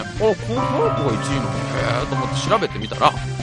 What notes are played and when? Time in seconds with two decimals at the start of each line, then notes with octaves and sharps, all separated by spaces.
0.56 C#3 C4 D5 B5
0.81 D#5 E5
2.13 G5 C6
2.52 G5